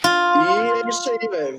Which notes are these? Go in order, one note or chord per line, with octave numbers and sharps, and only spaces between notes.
F4